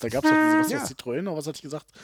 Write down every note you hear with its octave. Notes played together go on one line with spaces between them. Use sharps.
D#4